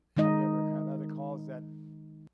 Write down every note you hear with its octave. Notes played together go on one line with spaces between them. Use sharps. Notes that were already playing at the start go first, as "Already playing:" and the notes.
D#3 G#3 D#4 D#5